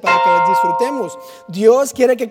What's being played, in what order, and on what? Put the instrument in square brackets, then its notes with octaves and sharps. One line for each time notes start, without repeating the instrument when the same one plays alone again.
[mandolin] C5 F5 A#5